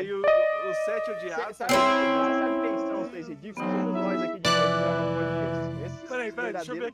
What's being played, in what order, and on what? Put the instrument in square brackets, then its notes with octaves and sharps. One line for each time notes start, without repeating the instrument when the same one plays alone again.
[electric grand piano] D5 D#5
[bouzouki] C4 C#4 E4
[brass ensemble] A1 C4 [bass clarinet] F#3 [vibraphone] B3 D#4
[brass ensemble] E4 G#4 E5
[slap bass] F1 F3 [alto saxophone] E3 [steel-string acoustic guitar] E4 [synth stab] D5 F#6